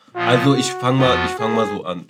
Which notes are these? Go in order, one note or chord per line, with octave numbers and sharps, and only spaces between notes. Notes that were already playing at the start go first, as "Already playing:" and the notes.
A#2 F3 B3 F4
F#4
F2 F3 B3 F4 F#4
G#4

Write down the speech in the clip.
Also ich fange mal, ich fang mal so an.